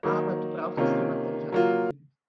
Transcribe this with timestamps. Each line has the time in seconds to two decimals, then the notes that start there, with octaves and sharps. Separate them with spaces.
0.03 D#3 F#3 A#3
0.77 C3 D#3 A#3 C#4 F4
1.52 F#3 A#3 F4